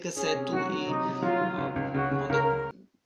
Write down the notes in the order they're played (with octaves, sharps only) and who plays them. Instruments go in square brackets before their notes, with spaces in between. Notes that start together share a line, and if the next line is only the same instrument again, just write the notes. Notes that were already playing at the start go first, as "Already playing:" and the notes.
[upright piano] C#4 [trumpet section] G#4
[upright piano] C3
[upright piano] F#3 [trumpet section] F#4
[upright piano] F#3
[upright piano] C3 [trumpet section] D#4
[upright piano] F#3
[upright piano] F#3 [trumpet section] F4
[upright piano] F#3
C#2
C#2
[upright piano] C#3 [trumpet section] F#4
[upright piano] C#3
[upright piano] C#2 [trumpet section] A#4